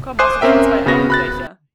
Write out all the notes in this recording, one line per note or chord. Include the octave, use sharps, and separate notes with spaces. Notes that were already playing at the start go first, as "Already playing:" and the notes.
C5 G#5 D6 D#6 F#6 C7
C4 C#4 A#4 E5 G5
C#3 B3 F#4 A#6
B5 F#6 A6